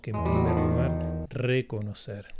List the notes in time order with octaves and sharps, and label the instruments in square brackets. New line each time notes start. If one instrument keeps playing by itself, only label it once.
[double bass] E2 [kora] G#3
[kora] G3
F#3
F3
D#3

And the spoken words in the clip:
que en primer lugar reconocer,